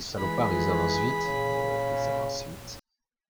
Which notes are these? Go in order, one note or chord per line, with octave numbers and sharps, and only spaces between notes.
E3 G#3 G#4 B5
A#2 C#3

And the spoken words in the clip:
salopards, ils avancent vite, ils avancent vite.